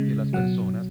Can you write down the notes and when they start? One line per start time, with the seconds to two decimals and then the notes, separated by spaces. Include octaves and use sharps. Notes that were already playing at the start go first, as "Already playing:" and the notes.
Already playing: C#3 G#3
0.33 F#3 F#5
0.38 B2